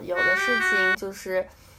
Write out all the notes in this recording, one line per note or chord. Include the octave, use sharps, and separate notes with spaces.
F#4
G4
F#4